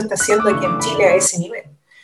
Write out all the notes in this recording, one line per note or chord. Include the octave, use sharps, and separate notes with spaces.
F#6
E6
D6
C#3 E3 A3 D4 C#6
D6
B5
D5
C#5